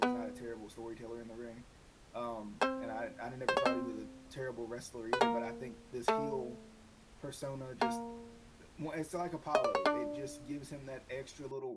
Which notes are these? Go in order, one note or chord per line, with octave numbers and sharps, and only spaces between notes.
B3 B4
C4 C5
C5
C#5
C4 C5
B4
A#3 A#4
A3 A4
A#3 A#4
D#5
D5
C#5
D4 D5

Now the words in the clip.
was not a terrible storyteller in the ring, um, and I, I never thought he was a terrible wrestler either. But I think this heel persona just well, it's like Apollo. It just gives him that extra little